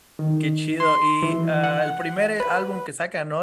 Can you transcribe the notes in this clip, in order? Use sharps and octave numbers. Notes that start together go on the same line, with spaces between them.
D#3
C6
E3
F#5
B4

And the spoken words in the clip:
Qué chido. Y ah, el primer álbum que saca, ¿no?